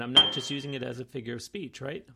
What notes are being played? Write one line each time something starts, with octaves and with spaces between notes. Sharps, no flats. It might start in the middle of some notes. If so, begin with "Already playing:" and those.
G7